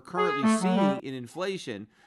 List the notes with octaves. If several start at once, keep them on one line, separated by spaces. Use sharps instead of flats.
G#4
A3
F#3
G3